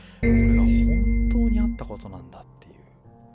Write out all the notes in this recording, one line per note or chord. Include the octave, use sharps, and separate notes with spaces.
G1 C#2 A#3 C7